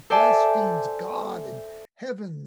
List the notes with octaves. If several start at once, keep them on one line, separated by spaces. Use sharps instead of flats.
A4 C5 D5 E5 G#5 A5